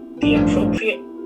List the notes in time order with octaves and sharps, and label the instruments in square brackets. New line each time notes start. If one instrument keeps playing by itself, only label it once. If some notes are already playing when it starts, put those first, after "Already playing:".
[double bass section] A1 G2 F3 [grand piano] D4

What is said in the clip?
the appropriate